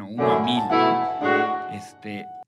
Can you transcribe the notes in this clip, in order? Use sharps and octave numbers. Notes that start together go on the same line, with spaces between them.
F#2 D3 A3 E4 F#5
F#5
G#5
A5
B2 A3 E4 F#5
A2 G#3 D4 F#4 F#5